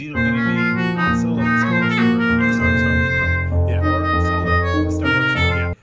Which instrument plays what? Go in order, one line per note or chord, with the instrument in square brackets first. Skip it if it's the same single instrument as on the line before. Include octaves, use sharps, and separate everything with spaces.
[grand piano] A#2 [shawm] C5
[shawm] C#4
[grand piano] F3
[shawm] F4
[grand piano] F3 [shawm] F#4
[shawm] D#4
[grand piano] A#2
[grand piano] A#2 [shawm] D#4
[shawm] C#5
[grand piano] F3 [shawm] C5
[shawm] A#4
A4
[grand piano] A#3 [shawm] F#4
[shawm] A#4
[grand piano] A#2
[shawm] C5
[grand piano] F1 [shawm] C5
[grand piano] F1
F1
F2
[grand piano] D#3 [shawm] D#5
[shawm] D#5
[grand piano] F2
[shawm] D#5
[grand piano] F2 [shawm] D#5
[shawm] C#5
[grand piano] D#3
[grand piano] C3 [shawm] A#4
[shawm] A#4
[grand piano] F2 [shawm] A4
[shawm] F4